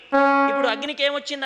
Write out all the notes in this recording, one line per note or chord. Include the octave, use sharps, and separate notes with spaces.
C#4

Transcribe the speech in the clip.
ఇప్పుడు అగ్నికి ఏమొచ్చింది?